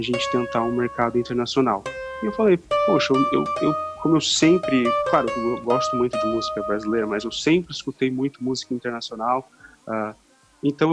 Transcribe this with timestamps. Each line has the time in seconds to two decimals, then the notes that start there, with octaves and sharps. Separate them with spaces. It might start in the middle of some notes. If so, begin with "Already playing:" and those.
0.14 C#5
1.86 C5
2.71 D5
3.14 D5
3.46 D5
3.56 D#5
4.42 D#5
4.63 D#5
4.85 D5
5.06 C5
5.28 C#5
5.70 D#5
6.13 D#5